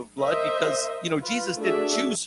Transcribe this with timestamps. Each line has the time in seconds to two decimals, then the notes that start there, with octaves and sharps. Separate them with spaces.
0.21 A#4 C5 D#5 E5
1.21 F4 B4
1.59 A3 D4 F#4 G#4 E5